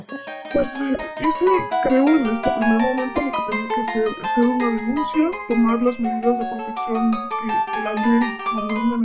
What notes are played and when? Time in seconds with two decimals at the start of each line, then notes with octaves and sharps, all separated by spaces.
0.09 C#5
0.27 D#4 G5
0.45 D#4
0.51 G5
0.63 C#5
0.75 G#5
0.80 G#4
0.99 D#4 A#5
1.17 D#4
1.24 B5
1.35 C#5
1.47 B5
1.53 G#4
1.71 E4 F#5
1.90 C#5
2.07 A#4 F5
2.25 G4
2.43 E4 F#5
2.61 C#5 G#5
2.79 A#4 A5
2.97 G4 A#5
3.16 F4 C6
3.33 D#5 B5
3.52 C5 C6
3.70 A4
3.87 F4 A#5
4.06 D#5
4.23 C5 A5
4.42 A4
4.60 G#4 A#5
4.78 G#4
4.96 D#5 B5
5.14 C5
5.32 G#4 C6
5.51 G#4
5.68 D#5
5.87 C5
6.04 F#4
6.23 F#4
6.41 C#5
6.59 A4
6.76 F#4 D6
6.94 F#4 D#6
7.12 C#5 D#6
7.31 A4 D6
7.49 G4 A5
7.67 G4
7.73 G#5
7.85 D#5
7.97 A5
8.03 B4
8.21 G4 A#5
8.39 G4
8.46 D6
8.57 D#5
8.69 C6
8.75 B4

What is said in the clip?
hacer? Pues hice, creo, en este primer momento lo que tenía que hacer, hacer una denuncia, tomar las medidas de protección que, la ley nos brinda en